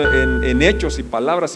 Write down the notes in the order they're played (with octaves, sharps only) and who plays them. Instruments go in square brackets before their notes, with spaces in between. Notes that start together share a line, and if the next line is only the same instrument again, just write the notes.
[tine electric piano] C2 A4 F#6